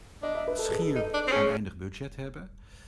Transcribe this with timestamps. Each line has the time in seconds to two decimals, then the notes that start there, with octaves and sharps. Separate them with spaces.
0.23 D4 D#5
0.35 E5
0.47 B4
0.59 A4
0.71 G#4
0.82 A4
0.96 D#4
1.14 D4
1.28 C4
1.32 C#4 G#4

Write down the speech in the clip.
schier oneindig budget hebben.